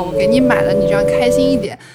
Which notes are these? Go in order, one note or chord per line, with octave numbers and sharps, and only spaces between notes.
D2 C#3 E3 A4 C#5
B4 D5
D2 D3 F#3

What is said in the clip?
我给你买了，你这样开心一点。